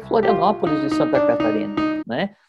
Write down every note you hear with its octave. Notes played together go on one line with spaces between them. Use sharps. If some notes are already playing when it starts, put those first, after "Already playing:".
Already playing: C2
G4
F4
D#4
D#4
D4
D#4
D#4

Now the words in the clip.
Florianópolis, de Santa Catarina. Né?